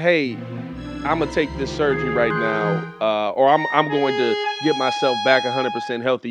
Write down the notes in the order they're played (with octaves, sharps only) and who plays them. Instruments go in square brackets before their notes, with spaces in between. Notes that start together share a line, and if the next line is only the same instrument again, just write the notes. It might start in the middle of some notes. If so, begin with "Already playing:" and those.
[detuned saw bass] A#2 [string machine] E3 B3 C4
[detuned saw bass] B1 [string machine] D4 E6 G#6
[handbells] E4 A#5 [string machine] C5 B5 C7
[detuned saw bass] C#2 [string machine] D#3 F3 G4
[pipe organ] G#4 [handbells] G#6 C7
[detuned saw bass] E3 [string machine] A#4 G5 [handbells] C6 F#6 G6
[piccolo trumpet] A#5
G#4
G#5